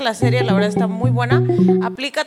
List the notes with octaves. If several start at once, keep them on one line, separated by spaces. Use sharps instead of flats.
B2 G4
G4
F#3
G#4
F#3 G4
B2
B2 F#4
F4
F#3
F#4